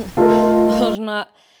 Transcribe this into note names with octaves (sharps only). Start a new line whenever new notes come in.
A3 D#4 F4 A#4